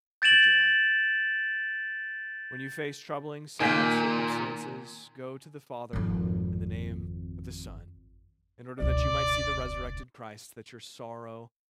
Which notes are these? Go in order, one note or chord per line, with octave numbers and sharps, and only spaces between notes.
G6 A6 D7 E7 F#7
A#2 D#3 A#3 G#5 G6 B6
G#1 F2
E1 C#2 D5